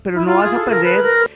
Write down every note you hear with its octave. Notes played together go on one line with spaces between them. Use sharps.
E4
F4
G#4
A4
A#4
B4
A#4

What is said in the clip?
Pero no vas a perder